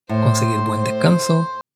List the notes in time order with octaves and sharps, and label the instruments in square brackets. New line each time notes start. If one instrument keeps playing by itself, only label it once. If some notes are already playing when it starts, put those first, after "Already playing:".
[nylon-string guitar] A2 [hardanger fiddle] C5
[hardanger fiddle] C5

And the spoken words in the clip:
conseguir buen descanso,